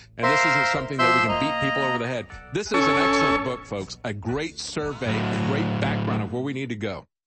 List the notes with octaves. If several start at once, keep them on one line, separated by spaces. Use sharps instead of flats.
A#4 C5 E5 F5 C6
F3 E5 C6 E6 G6
A#3 D#5 A#5
C#4 A4 C#6
A2 F#3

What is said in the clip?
and this isn't something that we can beat people over the head. This is an excellent book, folks. A great survey, a great background of where we need to go.